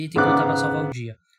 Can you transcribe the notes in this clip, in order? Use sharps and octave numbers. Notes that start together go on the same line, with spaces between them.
G#2 C#3 B3 D6 F#6